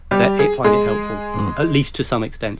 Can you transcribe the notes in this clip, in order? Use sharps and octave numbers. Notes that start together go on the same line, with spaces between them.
G3 G4
G#4
G#3 G#4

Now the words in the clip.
that it find it helpful, at least to some extent.